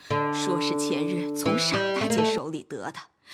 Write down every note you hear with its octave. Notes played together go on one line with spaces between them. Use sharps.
D3
E3
G3
A3
A#3
A3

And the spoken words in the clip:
说是前日从傻大姐手里得的，